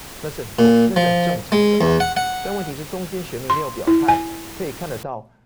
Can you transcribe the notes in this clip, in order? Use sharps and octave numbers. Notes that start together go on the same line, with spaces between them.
A#2
F3
G#3
E2
F#5
F#5
C6
E4
G#5